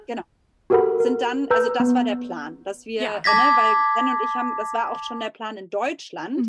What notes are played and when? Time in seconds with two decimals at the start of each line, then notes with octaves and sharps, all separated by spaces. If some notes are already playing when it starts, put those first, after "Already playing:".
0.70 F#4 G4 A4 A#4 F#5 B5
1.00 A#4
1.50 B4 A#5 E6 G6
1.80 B3
3.24 A5 D6 G#6 A#6 B6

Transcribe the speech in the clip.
Genau sind dann, also das war der Plan, dass wir, ja. äh, ne, weil Ben und ich haben, das war auch schon der Plan in Deutschland,